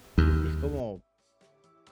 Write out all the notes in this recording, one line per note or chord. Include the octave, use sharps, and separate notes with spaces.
D#2